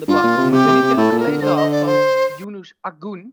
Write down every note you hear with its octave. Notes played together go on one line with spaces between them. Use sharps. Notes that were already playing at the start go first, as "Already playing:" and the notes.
G2 F4
A#2
C3
C3 G4
C3
C3
A2 A4
A#2
A#4
D3
D3 C5
D#5
D5
C5